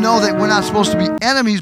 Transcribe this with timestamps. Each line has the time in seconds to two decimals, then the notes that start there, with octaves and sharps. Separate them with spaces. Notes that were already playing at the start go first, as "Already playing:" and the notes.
Already playing: F#3
0.13 D#4
0.37 F#3
0.61 A3
0.86 D#4